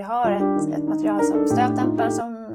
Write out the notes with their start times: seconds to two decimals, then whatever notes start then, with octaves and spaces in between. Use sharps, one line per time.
0.24 G3 F4
0.40 D4 G4
0.56 D#3
0.71 D4
0.88 D#4
1.03 D#4
1.19 D4 A#4
1.34 D4 A4
1.50 A2 G4
1.66 D4
1.82 D#4 F4
1.98 A3 G4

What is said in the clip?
har ett, ett material som stötdämpar som,